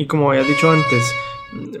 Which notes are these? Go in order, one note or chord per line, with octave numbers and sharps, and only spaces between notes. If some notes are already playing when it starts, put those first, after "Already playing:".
C#5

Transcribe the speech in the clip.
Y como había dicho antes,